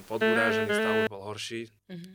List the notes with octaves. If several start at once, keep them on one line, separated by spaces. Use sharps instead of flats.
A3
A#3
A3
G#3
A3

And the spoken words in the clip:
podgurážený stav už bol horší, mm-hmm.